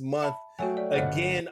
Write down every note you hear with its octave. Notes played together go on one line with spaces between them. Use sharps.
E5 A5 B5
F#3 A3 F#4 C#5 G5 G#5
D5
G1 A#3 C5 C#5 D#5 F#5